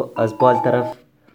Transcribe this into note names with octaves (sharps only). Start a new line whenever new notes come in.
D#4 B5
E4 A5
G#5
E4
D#5